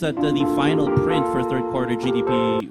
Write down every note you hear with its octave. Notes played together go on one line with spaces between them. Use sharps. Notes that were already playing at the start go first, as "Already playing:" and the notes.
Already playing: C4 E4
A#3 D4 F4
F4 A4
G4 A#4
G4 A#4
F4 A4
G4 A#4
A4 C5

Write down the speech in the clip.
that uh, the final print for third quarter GDP